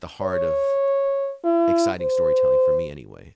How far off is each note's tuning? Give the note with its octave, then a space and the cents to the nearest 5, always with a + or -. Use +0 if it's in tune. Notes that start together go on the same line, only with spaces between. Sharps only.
C#5 -10
E4 +40
C5 -25